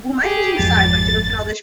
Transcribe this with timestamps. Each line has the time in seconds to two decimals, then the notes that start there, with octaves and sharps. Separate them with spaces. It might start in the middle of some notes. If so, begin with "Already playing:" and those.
0.22 G4 G#4
0.59 G#1 F2 A6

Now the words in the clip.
por mais que a gente saiba que no final das